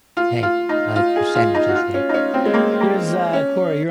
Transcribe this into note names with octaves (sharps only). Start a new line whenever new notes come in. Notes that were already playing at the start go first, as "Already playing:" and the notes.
F4
F4
D#4
F4
G#4
F4
D#4
F#4
F4
C#4
D#4
C#4
C4
G#3
A#3
A#3
C#4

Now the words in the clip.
hey, I like percentages here. Here's uh, Corey. You're